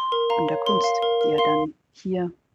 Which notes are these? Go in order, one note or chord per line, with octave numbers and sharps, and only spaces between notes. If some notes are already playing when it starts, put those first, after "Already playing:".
Already playing: C6
A#4
F5 A#5
C#5
A#4 C6
F5
A#4
A#4
F5 C6